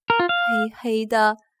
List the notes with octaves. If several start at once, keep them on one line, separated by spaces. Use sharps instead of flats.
A#4
F4
F5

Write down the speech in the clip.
黑黑的。